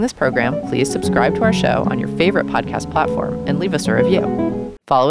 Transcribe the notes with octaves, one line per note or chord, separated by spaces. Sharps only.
B2 A3 C#4 E5
F#5
E5
D5
B2 A3 C#4 F#5
G#4
F#4
E2 C#3 F#3 C#4 G#4
G#4
A4
E2 C#3 F#3 C#4 A4
C#3 G#3 C#4
C#3 G#3 C#4
E2 D3 A3 C#4
A4
E2 D3 A3 C#4 B4
B2 F#3 A3 C#4
B2 F#3 A3 C#4 C#5
B4
G#4
B2 G#3 B3 F#4
E4
G#4